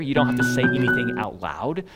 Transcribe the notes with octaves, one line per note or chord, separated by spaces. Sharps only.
B2 F#6
B2 F#6
F#3 G6
B2 F#6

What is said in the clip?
You don't have to say anything out loud.